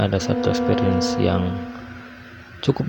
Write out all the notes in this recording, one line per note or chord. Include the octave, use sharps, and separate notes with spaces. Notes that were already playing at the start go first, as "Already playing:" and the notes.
A#3 B3